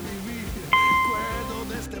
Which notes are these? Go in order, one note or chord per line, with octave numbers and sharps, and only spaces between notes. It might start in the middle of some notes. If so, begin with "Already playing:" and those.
C6